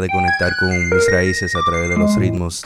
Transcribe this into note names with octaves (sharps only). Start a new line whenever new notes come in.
G5
G#6
F#6
C7
A#4
A#6
D6
C7
G#3
A2